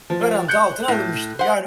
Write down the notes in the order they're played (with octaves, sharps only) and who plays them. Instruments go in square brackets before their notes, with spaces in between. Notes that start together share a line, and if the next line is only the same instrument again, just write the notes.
[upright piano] F3
F#6 G6 C#7
[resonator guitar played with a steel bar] A2
C5 F#5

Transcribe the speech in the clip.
garanti altına alınmıştı. Yani